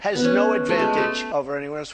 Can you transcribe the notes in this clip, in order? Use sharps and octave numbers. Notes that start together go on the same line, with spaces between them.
B3
C#4
A3
G#3
A3